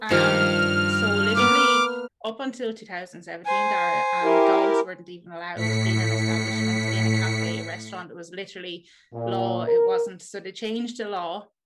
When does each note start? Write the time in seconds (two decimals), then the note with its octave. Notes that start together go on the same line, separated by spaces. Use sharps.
0.11 G2 D#3 F3 G4 F6
1.37 A#3 B3 B4 D6
3.45 C5 G#5
4.23 E4 G4 A#4
5.55 A2 B6 C#7
9.14 A#2
9.68 A#4